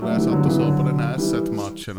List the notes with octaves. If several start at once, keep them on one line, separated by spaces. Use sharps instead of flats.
F#3 A3
E3 G3
D3 F#3
C#3 E3
D3 F#3
E3 G3